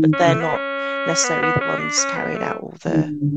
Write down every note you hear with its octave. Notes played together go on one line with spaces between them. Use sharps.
C#4
A3
B3
C#4
B3
B3
C#4
D4
C#4
B3
A3